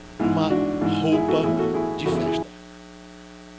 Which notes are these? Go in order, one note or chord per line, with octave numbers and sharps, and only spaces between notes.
G#2 E3
D4 F#4
G#2 E3
E4 G#4
F#4 A4
A2 E3 E4 G#4
F#4 A4
E4 G#4
F#2 C#3 E3 F#4 A4
E4 G#4
E4 G#4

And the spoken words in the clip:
uma roupa de festa.